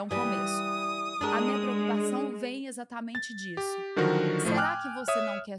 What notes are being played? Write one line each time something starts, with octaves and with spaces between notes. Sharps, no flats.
E3 G3 D#6
G#3 D4 G4 A#4
A6
G4
D3 D#3 F3 F#3 F#4 A#4
A2 F3 A3
G5 G#5 D6 F6 F#6
C#5 E5 D#6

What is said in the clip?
um começo. A minha preocupação vem exatamente disso. Será que você não quer